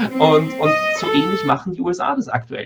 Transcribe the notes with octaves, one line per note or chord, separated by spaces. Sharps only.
C4
D#5
A4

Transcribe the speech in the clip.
Und, und so ähnlich machen die USA das aktuell.